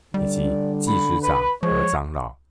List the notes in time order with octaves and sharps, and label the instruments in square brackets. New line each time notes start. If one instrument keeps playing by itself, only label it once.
[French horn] D3 [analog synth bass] G3 [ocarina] D5
[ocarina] B5
[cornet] B4 [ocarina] B5
[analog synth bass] F3 [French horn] G#3 [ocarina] C5 [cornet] C#5